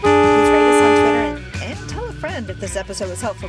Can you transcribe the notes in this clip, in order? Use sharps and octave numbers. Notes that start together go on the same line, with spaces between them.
D4 G#4